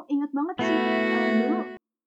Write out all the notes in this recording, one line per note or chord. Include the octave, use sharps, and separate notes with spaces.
A3 B3 E4 F#4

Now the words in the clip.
inget banget sih eh, dulu